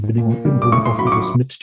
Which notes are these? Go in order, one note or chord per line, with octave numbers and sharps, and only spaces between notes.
A#2
G3
D6
A2 C#6
C6
F#3 B5
D6
C#6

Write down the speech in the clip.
Bedingungen im Homeoffice, mit